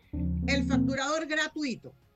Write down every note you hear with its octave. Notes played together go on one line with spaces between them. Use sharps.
D#2 C#3 F3 C4 D4
A#3 C4
B2 A#3 C4